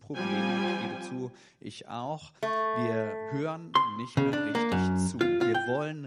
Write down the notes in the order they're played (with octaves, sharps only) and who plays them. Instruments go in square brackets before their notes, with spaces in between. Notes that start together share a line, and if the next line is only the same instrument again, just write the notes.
[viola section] F3 G3 C4 G5 G#5
[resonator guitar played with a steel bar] A3
[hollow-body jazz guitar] C6
C#3
D4
A#3
F#2
F4
F4
G5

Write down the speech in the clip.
Probleme, und ich gebe zu, ich auch, wir hören nicht mehr richtig zu. Wir wollen